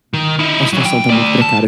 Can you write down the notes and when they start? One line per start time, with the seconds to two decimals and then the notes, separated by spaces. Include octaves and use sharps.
0.14 D#3
0.39 D#4 E4
0.73 E3 F#3
0.85 G5
1.10 A3 D5
1.41 A5